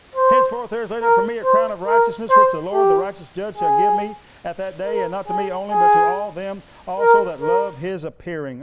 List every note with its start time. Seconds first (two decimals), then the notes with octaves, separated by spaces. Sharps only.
0.15 C5
1.02 A#4
1.44 C5
1.87 A#4
2.30 C5
2.72 G4
3.58 G#4
4.85 A#4
5.27 G#4
5.71 G#4
6.99 A#4
7.41 A#4